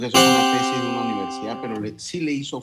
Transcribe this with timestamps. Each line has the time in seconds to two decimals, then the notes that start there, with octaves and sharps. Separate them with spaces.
0.15 C4 G4 C5 F#5